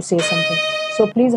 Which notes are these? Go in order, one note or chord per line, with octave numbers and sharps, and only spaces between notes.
D#5